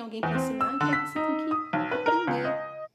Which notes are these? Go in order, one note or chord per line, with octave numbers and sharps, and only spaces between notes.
E2
C4
E6
D3
B6
D#4
D#6
B1
B4
A#4
C#2
D#5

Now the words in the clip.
alguém para ensinar, então você tem que aprender.